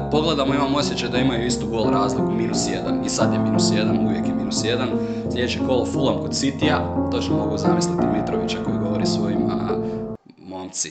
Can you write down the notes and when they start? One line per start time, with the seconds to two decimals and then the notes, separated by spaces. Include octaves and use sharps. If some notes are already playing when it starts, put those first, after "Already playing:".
Already playing: C#2
0.12 A#3
0.47 C3
0.81 F#3
1.15 C#2
1.50 A#3
1.84 C3
2.18 F3
2.52 A#1
2.86 C4
3.21 A2
3.54 F3
3.89 A#1
4.23 C4
4.57 A2
4.91 A#3
5.25 F2
5.59 C#4
5.94 D#3
6.28 A#3
6.62 F2
6.96 C#4
7.30 D#3
7.64 F3
7.98 A#1
8.33 A3
8.66 A2
9.01 F3
9.35 A#1
9.69 A3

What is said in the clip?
pogledamo imam osjećaj da imaju istu gol razliku, minus jedan. I sad je minus jedan, uvijek je minus jedan. Sljedeće kolo Fulham kod Citya, točno mogu zamisliti Mitrovića koji govori svojima momci,